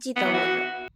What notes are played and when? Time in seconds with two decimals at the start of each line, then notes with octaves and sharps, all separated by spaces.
0.16 B3
0.25 E3
0.34 F#4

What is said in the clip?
记得我的，